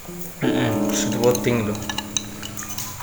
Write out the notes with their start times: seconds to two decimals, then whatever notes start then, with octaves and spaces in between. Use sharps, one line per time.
0.08 F3
0.42 B3 C#4 D#4 F4 F#4 A4
0.71 G#3 D4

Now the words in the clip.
Terus kita voting gitu.